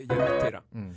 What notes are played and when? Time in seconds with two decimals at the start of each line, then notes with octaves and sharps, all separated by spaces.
0.10 C#2 B4
0.20 D#5
0.27 C#5